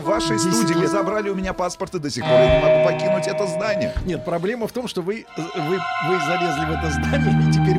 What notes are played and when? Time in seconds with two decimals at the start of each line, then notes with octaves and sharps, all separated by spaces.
0.04 E4
2.21 B2 D#3
5.22 F5 F#5 C6 E6
6.49 D#2 G5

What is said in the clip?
в вашей 10 студии, вы лет. забрали у меня паспорт, и до сих пор я не могу покинуть это здание. Нет, проблема в том, что вы, вы, вы залезли в это здание, и теперь